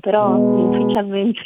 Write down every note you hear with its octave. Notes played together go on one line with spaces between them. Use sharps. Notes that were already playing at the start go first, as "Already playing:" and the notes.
B2 G#3 B3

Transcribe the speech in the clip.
però sì, ufficialmente